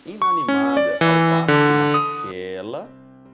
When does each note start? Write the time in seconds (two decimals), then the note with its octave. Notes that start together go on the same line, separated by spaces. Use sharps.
0.22 C#6
0.48 C#4
0.77 D5
1.01 E3
1.48 D3
1.94 D#6